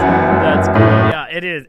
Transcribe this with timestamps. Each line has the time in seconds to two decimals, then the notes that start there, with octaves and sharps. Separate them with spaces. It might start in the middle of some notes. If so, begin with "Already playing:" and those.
Already playing: F#2 E3 F#5
0.09 F#1
0.31 F#2
0.53 F#2
0.75 A2